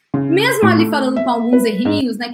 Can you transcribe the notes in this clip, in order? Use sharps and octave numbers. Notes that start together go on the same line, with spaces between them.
C#3
A2
A3
E5
B4
G#2